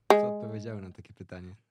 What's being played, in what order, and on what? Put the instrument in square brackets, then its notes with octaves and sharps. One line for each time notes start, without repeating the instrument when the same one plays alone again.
[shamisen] G#3